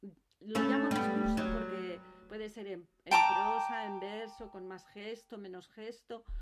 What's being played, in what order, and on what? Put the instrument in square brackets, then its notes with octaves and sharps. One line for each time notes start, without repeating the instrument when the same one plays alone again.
[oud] A3 C#4 E4
G3 B3
F#3
[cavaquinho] G5 A5 A#5 D6